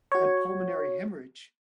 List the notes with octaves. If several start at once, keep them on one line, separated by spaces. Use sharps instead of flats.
F#4 C#5